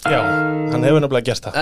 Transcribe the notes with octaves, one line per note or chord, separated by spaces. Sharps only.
D#3 A4 F5 F6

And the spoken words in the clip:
Já, hann hefur nefnilega gert það.